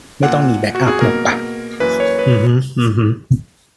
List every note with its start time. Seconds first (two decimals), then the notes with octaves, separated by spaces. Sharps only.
0.22 A#2 A#3 F#5
0.75 F#4
0.88 G#4
1.01 B2 A#3 A#4
1.80 F#2 E3 A#3 B4
2.00 C#5
2.19 B4